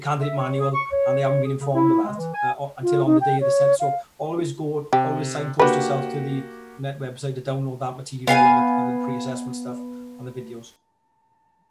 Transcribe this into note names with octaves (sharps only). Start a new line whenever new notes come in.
E5
C#5
G#4
C#6
C#5
G#4
C#3
E4
G#3
E3
G#5
F4
D#4
G5
C#5
F5
C3 G4
A#3 D4 F#4 G4 B4
B3 F5 G5 G#5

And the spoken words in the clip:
candidate manual and they haven't been informed of that uh, until on the day of the sent. So always go, always signpost yourself to the net website to download that material and the, and the pre-assessment stuff and the videos.